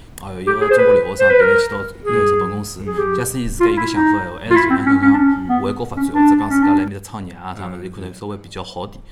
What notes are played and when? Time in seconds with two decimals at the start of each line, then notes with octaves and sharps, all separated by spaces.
0.46 G4
0.61 G#4
0.70 C5
0.77 B4
1.19 C5
1.30 B4
1.40 A#4
2.03 G#4
2.86 G#4
2.98 G4
3.60 F4
3.76 E4
3.92 D#4
4.50 F4
4.55 E4
4.70 C4
4.86 C#4
5.01 C#4
5.13 D4
5.18 C#4
5.49 B3
5.96 C#4
6.12 D4
6.48 C#4
6.62 D4